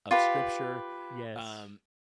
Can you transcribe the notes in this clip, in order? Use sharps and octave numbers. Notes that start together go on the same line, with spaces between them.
F4 G4 B4